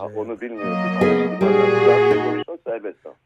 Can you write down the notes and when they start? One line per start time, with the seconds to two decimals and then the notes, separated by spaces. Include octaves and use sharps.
0.58 F#3 A#3 D#5
1.01 C#3 B3 G#4
1.41 A#2 G3 F#4 G#4
2.11 D#4